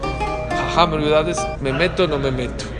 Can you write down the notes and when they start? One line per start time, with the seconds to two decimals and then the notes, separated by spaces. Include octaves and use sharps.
0.03 D#3 G4
0.20 G#4
0.27 D#4 G4
0.50 D#3 F4
0.73 G#3
0.97 C3
1.20 D#4
1.37 G4